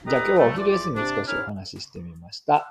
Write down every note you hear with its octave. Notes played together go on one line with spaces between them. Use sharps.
D#4 G4 A4 B4 A#5 D#6
C3 F3 G3 A3
E2 E3 F4 D5
C3 D4
C2 C#4 D#4 E4 F6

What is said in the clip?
じゃあ今日はお昼休み少しお話ししてみました。